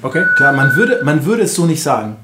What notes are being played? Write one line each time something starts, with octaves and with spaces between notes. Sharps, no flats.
F#6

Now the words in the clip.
Okay. Klar, man würde, man würde es so nicht sagen.